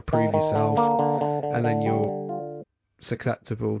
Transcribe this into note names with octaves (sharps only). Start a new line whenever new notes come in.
D#3
D#3
D3
A#3
D3
D3
D3
D3
G3
D3
F4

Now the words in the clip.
prove yourself, and then you're susceptible